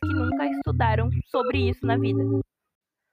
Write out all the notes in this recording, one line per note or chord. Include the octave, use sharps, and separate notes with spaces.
F#2 D#4 F6
C#4 F5
F2 B2
B4 E6
F#2 G4
A2 C#4 G4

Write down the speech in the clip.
que nunca estudaram sobre isso na vida.